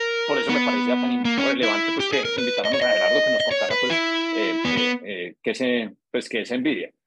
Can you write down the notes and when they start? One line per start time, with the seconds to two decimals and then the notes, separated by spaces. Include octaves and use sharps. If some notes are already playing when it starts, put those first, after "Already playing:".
Already playing: A#4
0.49 B3
1.25 A#3
1.38 C#4
1.63 E4
2.00 G4
2.13 G#4
2.25 A#4
2.38 B4
2.65 D#5
2.74 C#5
2.82 D#5
3.40 D#5
3.51 C#5
3.71 B4
3.90 E4
4.65 B3
4.77 B3